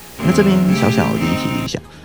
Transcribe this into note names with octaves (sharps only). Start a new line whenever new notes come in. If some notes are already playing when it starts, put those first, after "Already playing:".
E2 D3 C4
C#3 A3 G4
D3 C4 D#4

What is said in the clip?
那这边小小离题一下。